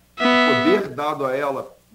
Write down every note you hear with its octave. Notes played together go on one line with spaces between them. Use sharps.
B3 E5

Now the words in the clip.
o poder dado a ela,